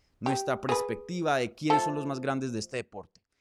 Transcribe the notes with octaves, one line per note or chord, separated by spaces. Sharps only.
G4
G#4 B4
F3 A3 A4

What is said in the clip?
nuestra perspectiva de quiénes son los más grandes de este deporte.